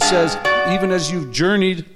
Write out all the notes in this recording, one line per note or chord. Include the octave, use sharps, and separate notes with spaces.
G2 G#3 F5 A5
F#4 D5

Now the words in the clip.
says, even as you've journeyed